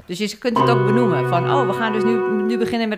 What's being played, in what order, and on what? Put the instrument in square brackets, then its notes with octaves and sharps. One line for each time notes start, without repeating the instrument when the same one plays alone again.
[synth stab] C3 [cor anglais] B3 [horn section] F#4 [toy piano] A#4 B5 C6